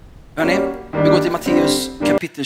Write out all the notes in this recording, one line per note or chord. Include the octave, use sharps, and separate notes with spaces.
G3 A#3 C#4 F#4
D#3 G3 A#3 D4
D3 G3 C4
D3 G3 A#3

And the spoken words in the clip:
hörni, vi går till Matteus kapitel